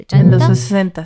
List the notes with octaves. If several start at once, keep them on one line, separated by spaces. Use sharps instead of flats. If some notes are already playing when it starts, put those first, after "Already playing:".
C#3
F3
B2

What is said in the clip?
En los 60.